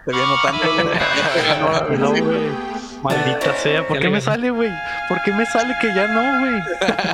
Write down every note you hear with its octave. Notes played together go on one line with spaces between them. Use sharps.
F#5 A#5 B5 C#6 D6 F6
E5 G#5 B5 D6 E6
C5 F5 B5 C#6 D#6 F#6
A4 G5
A3 B3 G4 G#4 G5
A3 B3 D4
C4 C#4 D#4 E4
F5 G#5